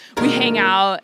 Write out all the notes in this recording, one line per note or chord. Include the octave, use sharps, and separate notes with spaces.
A#1 B2 D#3 G#3 D4 A#4 C6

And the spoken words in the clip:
we hang out.